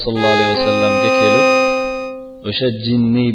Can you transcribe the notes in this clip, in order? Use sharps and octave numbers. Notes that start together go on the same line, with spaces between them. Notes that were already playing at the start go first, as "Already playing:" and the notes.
G#4
C4 D#6